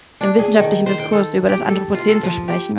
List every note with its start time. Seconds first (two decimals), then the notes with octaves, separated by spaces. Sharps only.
0.21 D4
0.39 G#4
0.60 D#3
0.86 C5
0.99 G5
1.12 A4
1.49 G4
1.69 A4
1.95 F4
2.09 A4
2.23 F3
2.48 G4